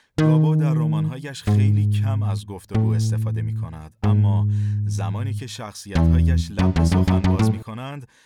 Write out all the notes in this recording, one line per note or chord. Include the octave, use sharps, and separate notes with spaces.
D#3
G#2
A2
G#2
E2
F#2
E2
F#2
F#2
F#2
A2